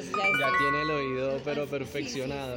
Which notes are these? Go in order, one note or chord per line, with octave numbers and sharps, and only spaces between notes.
D#6
D7
F#6
C#6
B6